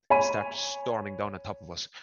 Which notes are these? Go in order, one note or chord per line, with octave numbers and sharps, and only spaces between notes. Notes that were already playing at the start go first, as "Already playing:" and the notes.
C#5 G#5 B5 D#7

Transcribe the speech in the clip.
it starts storming down on top of us.